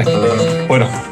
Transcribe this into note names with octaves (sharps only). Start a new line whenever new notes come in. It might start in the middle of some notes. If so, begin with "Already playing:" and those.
E3
G#2
A#2
A2
E3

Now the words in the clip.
Bueno,